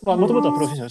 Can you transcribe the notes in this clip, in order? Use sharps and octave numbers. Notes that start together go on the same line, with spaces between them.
A3
F#4
E3
D4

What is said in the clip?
ももともとはプロフェッショナル。